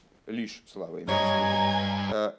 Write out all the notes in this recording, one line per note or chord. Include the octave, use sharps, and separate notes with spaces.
G2 C#5 D#5 G#5 A#5 G#6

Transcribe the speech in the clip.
лишь слава имеется в виду. Э,